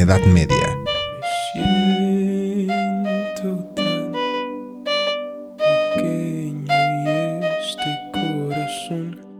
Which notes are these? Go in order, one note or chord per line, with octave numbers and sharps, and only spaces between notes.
A#4
B4
D5
F5
F#5
F5
D#5
D5
B4
D5
D#5
F5
D#5
D#5
F#5
F#5
F5